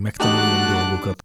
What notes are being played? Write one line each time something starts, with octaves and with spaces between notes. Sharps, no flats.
E2 A3 D4 D#4 F#4 G4 D6 F#6